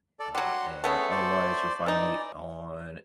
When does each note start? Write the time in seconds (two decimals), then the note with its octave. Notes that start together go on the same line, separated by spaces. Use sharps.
0.20 A4 D5
0.35 F#3 G3 F#5 C6
0.84 A3 B3 C#4 G#4
1.11 C5 D5
1.86 E3 D#4 D5